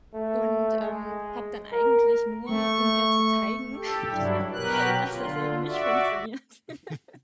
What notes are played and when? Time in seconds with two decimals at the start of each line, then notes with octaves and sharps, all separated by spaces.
0.14 A3
0.81 G#3
1.72 A#4
2.49 A3 C#6
3.75 G4 A4
4.09 G2 F#3 D4 E4
4.53 B2 F#3 G4 A#4 B4 F#6
5.09 D3 F4
5.67 F#4 D5 E5